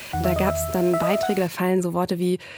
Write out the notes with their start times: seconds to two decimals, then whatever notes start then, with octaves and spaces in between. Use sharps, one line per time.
0.13 E2 D#3 F#5
0.25 E5
0.36 D#5
0.47 E5
0.94 E5
1.03 D#5
1.13 E5
1.23 F#5